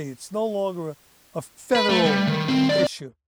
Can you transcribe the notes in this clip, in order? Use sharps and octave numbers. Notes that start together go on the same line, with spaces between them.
B4
A3
G3
D#3
C4
D5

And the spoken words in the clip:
It's no longer a, a federal issue,